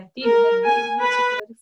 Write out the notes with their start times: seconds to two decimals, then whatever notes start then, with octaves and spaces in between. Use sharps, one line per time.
0.22 A#4
0.66 G#5
1.00 B4